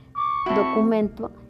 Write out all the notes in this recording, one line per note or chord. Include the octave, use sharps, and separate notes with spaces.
C#6 D6
C4 E4 F#4 A4 E5